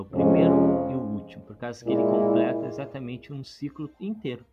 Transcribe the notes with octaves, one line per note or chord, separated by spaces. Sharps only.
F2 C3 F3 G#3 C#4
A#2 G#3 E4